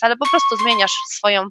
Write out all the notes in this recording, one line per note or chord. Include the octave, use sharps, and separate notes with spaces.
C#6
C6
C6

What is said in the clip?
ale po prostu zmieniasz swoją